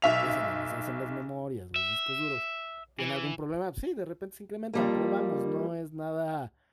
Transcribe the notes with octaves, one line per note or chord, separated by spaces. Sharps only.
B1 E5 F7
E5
E3
F2 G3 A#3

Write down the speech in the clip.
que es en donde se hacen las memorias, los discos duros, tiene algún problema, sí, de repente se incrementan, pero vamos, no es nada